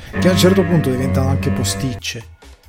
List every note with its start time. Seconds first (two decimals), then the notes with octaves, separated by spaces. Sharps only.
0.13 G2
0.97 F#2
1.39 G2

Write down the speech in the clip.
che a un certo punto diventano anche posticce